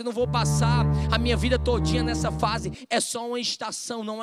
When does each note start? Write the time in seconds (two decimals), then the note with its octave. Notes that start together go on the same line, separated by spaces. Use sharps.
0.21 D2 D3
1.72 D#3